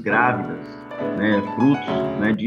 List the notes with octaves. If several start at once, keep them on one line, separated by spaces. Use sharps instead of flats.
C#2 B2 A3 D4 F#5
D5
A2 G#3 B3 D4 E5
B5
A5
G#5
F#5
E1 D2 C#3 F#3 E5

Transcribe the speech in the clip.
grávidas, né, frutos né, de